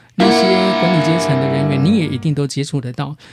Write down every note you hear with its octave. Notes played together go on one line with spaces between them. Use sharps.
G2 A#3 E4 F4 F#5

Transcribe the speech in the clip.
那些管理阶层的人员，你也一定都接触得到，